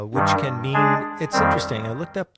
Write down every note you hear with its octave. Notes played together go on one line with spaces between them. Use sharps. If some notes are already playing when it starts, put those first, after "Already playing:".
G2 D#3 G3
G#3 D4 G#4 D5
F2 D#3 G3 C4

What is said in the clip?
which can mean, it's interesting. I looked up